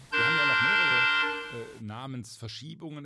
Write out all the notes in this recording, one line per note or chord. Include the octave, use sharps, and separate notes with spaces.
D4 A#4 A5 C6 G6